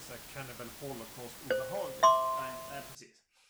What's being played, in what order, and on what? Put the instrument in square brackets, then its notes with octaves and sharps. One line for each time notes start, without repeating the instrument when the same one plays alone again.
[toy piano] C5
E5 C6 D6